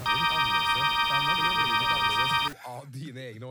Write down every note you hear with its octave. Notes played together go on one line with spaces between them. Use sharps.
A#5 D6 D#6 G6